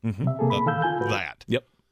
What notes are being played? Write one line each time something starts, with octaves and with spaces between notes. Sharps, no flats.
C3 E5
C3 A#3 G#4 A4
B5
D#3 A4 F5 E6 G6
F4 G#5 G6
F#4 B4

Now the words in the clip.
Mm-hmm. Uh, that Yep.